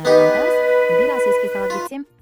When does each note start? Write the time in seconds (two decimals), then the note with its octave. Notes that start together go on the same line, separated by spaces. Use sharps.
0.05 B3 D#4 G4 B4
1.70 F4